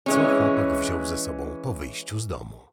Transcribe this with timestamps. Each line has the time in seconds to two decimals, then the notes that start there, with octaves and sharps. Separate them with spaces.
0.06 E3 G#3 C#4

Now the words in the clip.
co chłopak wziął ze sobą po wyjściu z domu.